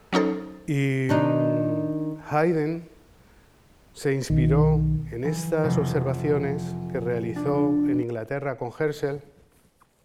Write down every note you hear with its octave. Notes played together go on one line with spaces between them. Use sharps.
F#3 C#4 D#4 A4 C5
D#3 D4 D#4
B1 D#3
E3
F1
D4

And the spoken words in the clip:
Y mm, Haydn se inspiró en estas observaciones que realizó en Inglaterra con Herschel